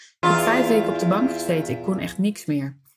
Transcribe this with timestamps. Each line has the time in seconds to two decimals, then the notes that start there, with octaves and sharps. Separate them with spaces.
0.23 E2 F4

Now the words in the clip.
Ik heb vijf weken op de bank gezeten. Ik kon echt niks meer.